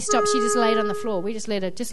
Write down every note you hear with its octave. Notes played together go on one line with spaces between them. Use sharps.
G#4